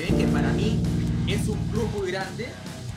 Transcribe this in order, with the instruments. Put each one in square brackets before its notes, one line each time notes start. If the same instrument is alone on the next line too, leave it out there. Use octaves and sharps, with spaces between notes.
[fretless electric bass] A#1 D#2 A#2 D3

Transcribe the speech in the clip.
ven, que para mí es un plus muy grande